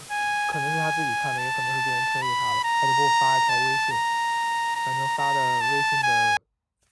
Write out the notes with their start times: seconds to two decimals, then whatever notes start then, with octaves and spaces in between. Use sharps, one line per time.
0.11 G#5
0.53 G#5
1.38 A5
2.22 B5
2.64 A#5
3.49 A5
3.91 A#5
4.76 A#5
5.18 A#5
5.61 A5
6.03 G#5